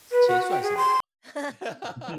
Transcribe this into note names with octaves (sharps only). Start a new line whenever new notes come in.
B4
F#4
G5
G#4
C6